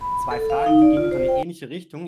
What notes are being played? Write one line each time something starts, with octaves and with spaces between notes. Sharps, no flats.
B5
A4
F5
D#4
D5
F4
C5
G5